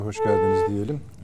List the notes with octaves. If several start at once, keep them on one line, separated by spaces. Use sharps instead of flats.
A4